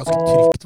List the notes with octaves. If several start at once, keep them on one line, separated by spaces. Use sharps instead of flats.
E3